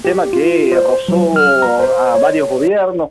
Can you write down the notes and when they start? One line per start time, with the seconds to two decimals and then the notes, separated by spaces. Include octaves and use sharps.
0.05 G4
0.33 F4
0.72 C5
1.08 F#3
1.36 F6
1.62 A#5
1.79 C5
2.14 C#5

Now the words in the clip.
tema que rozó a varios gobiernos,